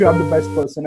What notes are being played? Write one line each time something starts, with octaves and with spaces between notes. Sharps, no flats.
G2 A#4